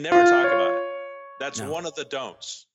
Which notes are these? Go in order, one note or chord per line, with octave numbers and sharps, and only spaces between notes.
F4
C#5